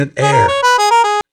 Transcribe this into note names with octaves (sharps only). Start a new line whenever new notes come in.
G#4
A#4
C#5
B4
G#4
A#4
G#4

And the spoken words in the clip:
at air.